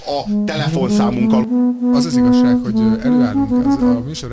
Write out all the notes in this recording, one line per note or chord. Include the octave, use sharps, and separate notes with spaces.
G#3
C#3
D#3
E3
F#3
G#3
A3
B3
B3
B3
G#3
A3
B3
C#4
B3
C#4
B3